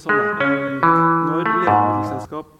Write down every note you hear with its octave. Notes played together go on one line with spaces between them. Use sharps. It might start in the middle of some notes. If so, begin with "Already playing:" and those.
G#3
C#4
E3
A3
G#2